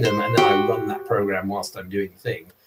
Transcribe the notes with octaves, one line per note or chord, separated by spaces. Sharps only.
C5
F#4 G4 G5